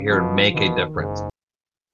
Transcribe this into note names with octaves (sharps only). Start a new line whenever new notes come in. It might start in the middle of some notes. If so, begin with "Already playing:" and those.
Already playing: C#3
B2 F3
B2 D#3
F#1 G#2